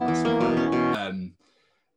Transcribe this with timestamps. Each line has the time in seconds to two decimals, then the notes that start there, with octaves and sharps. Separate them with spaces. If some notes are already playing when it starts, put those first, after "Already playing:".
Already playing: B3 E4
0.08 E3
0.25 A#3
0.41 B2
0.57 C#4
0.72 B2